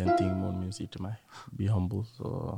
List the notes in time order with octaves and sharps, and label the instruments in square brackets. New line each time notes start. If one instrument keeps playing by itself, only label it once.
[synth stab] E4 F4 E5 F5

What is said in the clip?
én ting moren min sier til meg. Be humble. Så